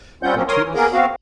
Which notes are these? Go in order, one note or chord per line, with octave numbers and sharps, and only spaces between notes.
G3 C4 C#4 F4 F#5 G6
F3 F#3 A#3 C4 C#4
A#4 C#5 C6 D#6
E3
A#3 B3 G#4 A#4
B3 C4 F#4 F5